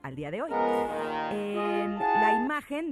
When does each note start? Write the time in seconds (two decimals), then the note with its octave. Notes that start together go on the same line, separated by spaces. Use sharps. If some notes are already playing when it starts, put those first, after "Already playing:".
0.50 C#3 F3 G#3 B3 A#4
0.88 D#2 A#2 D#3
1.54 F4 G#4 D#5
1.98 E4 F#4 G#4 F#5 A5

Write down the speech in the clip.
al día de hoy. Eh, la imagen